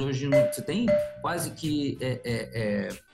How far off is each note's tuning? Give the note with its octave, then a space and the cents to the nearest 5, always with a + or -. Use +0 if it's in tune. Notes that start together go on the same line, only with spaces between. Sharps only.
D5 +25
D5 +25